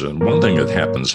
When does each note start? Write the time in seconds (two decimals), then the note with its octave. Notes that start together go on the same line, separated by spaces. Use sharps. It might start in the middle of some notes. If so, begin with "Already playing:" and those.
0.20 G#2 F#3 A#3 A#4
0.43 C#5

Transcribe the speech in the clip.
And one thing that happens,